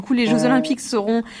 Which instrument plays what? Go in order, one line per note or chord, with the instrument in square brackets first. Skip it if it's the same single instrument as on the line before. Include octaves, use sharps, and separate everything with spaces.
[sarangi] D#3